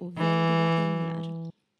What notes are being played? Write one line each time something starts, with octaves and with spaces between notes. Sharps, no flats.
E3